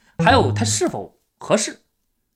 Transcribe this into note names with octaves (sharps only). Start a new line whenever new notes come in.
E3
F#2
G#2